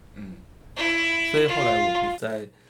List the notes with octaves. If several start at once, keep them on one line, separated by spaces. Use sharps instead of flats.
E4
F4